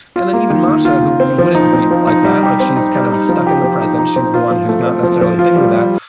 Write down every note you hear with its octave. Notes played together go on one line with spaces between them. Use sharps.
F4
A#3
D#3
D#3
F4
D#3
C4
F3
D#4
C4
F3
D#4
G3
G4
C4
D#4
G3
D#4
F3
G4
F3
D#4
D#4
C4
F4
F3
A3
C4
F3
F3
F4
G3
G3